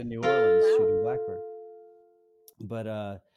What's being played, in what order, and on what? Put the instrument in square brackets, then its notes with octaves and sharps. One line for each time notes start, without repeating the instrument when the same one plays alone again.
[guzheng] F4 A4 A#4 F5